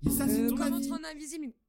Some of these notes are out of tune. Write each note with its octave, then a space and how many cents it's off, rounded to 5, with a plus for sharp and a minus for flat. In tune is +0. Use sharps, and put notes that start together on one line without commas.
A#3 +0 C#4 +0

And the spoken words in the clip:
mais ça, c'est Euh, ton comment avis. entrer en invisible